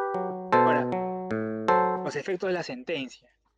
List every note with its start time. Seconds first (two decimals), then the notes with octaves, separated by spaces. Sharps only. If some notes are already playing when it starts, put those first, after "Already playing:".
Already playing: G4 B4
0.14 F#3
0.53 B2 A4 C5
0.92 F#3
1.31 A2
1.68 F#3 A4 C5